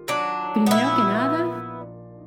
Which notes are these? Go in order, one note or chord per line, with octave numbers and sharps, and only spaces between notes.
F#3 D4
B3 E4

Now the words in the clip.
primero que nada,